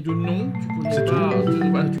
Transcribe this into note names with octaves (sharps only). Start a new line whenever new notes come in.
A2
F#3
B2
A3
A3
A2 E5
A4
A2 G4
F#4
G3 G4
F#3 B4
E4
F#3
D3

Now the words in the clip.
de nom, tu connais pas, tu- voilà, tu